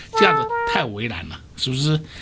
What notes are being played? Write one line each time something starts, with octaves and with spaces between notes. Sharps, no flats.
A4
A#4